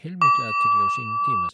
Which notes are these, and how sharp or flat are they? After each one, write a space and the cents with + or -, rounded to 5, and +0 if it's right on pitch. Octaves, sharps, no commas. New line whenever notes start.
D6 -30